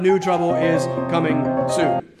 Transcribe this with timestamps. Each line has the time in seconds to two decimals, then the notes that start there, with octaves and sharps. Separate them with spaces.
0.09 G#5
0.22 G5
0.37 F5
0.50 C3 D#5
0.63 C4 C5
0.74 C#5
0.82 F3
0.97 C3 C5
1.14 C4
1.30 C3
1.45 C3 C5
1.57 C3 C#5
1.69 D#5
1.77 F3 F5